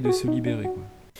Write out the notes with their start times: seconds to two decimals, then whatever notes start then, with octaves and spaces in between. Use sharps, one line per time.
0.05 G#4
0.09 F#4
0.28 D#4
0.46 D4
0.65 F#4